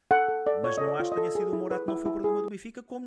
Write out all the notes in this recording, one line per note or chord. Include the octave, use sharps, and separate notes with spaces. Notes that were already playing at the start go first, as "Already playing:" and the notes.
A4 F#5
A4
A4 D5
F4 C#5
A4 D#5
D5
F4
D#5
A4
G#4
E4
B4
E4
E4
G#4